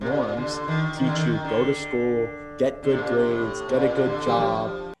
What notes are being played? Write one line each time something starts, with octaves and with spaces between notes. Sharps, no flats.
C3
A#2
D3
D#3
D#3
D3
D#3
D3
D3
C3
A#2
C3
A2
C3
A#2
C3
D3
G3
F3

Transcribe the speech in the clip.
norms teach you go to school, get good grades, get a good job,